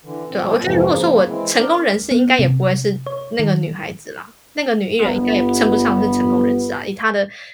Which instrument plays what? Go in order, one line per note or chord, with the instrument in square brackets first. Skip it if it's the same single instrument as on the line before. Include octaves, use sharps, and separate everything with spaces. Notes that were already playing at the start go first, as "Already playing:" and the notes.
[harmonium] D3 E3
A#2 C4
F2 G#2 C3 E3 F3
C#3 F3 A#3
E3 G#3 C4 E4
C4 D4 A#4 D5
[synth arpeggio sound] B3
C3
C#5
D#3
[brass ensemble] G1 B3